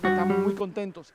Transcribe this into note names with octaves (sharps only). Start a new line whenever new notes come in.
G2 F#4
G3